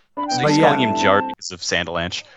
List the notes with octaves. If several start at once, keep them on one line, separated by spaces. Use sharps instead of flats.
D4 B5
B3 G5
F#5
G3 A5
A3
E4
E4
D4
C4